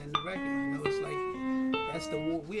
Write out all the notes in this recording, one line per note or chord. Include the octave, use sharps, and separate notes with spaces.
D6
C#4
G4
F#4
C4
A4
D#4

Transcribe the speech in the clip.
in the record. You know, it's like that's the war. We're